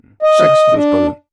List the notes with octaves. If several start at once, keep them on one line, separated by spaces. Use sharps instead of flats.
D#5
D4